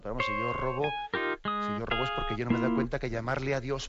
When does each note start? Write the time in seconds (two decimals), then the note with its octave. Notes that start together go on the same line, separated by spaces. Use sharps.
0.20 C5 C#5
0.84 G#5
1.14 D#4 F4 G4 A#4
1.45 G#3 D#6
1.91 G#4 F5
2.50 A#3 E4 F4